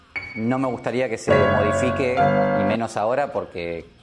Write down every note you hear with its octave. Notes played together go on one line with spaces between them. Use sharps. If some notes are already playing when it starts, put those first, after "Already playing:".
C#7
F#1 C#5 B6
G1 F5